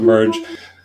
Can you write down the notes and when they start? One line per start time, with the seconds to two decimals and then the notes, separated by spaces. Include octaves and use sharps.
0.02 F4
0.24 E4